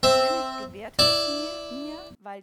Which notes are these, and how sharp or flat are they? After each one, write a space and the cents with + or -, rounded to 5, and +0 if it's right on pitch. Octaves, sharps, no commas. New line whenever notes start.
C4 +0 E5 +0
E4 +0 D5 +0